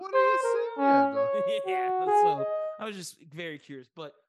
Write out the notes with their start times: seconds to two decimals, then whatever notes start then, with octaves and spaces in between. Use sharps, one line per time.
0.14 C5
0.43 A#4
0.77 C#4
1.16 C#5
1.66 F#4
2.07 G#4
2.38 D#5